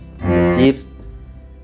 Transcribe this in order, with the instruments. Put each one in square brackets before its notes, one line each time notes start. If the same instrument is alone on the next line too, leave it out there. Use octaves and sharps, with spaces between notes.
[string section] F2